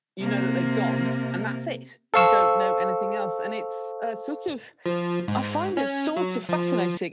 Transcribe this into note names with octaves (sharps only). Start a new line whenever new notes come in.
C3 A#3
A4 C5 F5 C#6 E6
F3
G#2
C#4
F#3
F3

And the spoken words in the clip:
You know that they've gone, and that's it. You don't know anything else, and it's a sort of. I find it sort of fascinating.